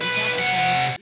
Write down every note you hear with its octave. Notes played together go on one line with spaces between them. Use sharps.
B1 B4
C3 F#5